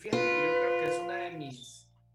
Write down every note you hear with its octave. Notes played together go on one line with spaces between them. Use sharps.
F4 B4